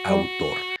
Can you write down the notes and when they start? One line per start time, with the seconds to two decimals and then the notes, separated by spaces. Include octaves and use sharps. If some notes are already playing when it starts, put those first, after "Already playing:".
Already playing: F#4
0.09 G3